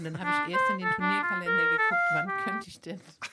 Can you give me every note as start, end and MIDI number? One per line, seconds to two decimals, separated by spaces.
0.25 0.43 62
0.54 0.73 72
0.84 0.95 69
1.01 1.19 62
1.23 1.38 65
1.47 1.76 70
1.78 1.87 69
1.92 2.22 77
2.28 2.59 67